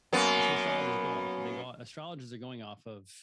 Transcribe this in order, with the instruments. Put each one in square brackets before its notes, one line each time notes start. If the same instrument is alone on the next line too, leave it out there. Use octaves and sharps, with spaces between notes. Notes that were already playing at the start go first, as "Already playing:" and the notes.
[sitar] F#2 A#3 B3